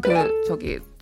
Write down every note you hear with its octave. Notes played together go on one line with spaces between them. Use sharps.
B4
D5
G#5
A4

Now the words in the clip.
그 저기